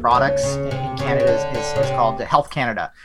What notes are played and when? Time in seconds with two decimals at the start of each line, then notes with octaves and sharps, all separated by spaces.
0.11 D3
0.15 C#3
0.43 C#3
0.71 C3
0.99 C#3
1.20 C#3
1.27 D3
1.54 D3
1.76 C#3
1.83 C3